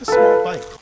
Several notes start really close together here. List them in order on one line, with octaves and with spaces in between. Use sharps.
A4 B4 F4